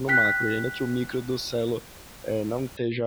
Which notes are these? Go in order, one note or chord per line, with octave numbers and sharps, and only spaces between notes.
G5 F#6 B6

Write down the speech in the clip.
no macro. E ainda que o micro do Celo é, não esteja